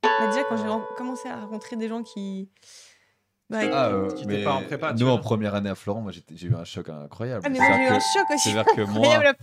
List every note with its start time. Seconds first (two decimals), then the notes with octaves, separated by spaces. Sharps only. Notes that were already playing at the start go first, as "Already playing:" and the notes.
0.03 A4 B4 C#5
3.61 C4 D#4 A#4 C5 F#5
7.59 G5 A5 A#5 B6 C7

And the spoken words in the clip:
Bah, déjà, quand j'ai Ouais. commencé à rencontrer des gens qui. Bah, qui- Ah, euh, mais pas en prépa, Nous, en première année à Florent, moi, j'ai eu un choc incroyable. Ah, mais moi, j'ai eu un choc aussi. C'est-à-dire que moi,